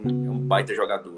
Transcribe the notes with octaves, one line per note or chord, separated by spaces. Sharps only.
C#3 B3 F#4